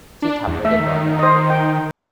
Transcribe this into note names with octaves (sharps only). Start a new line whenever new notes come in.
D4
E2
A3 E5
D#3
C5 D#5
G5